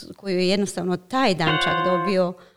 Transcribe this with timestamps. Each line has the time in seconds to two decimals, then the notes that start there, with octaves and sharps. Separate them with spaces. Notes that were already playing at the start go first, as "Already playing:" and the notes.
1.47 F4 C5 C#5 F#5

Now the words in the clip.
koju je jednostavno taj dan čak dobio,